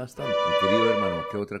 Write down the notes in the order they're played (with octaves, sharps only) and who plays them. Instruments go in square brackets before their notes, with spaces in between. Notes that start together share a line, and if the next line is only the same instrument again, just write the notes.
[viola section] B4 D5